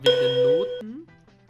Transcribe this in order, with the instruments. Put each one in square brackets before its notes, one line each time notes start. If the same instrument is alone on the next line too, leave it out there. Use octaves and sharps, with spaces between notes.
[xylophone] B4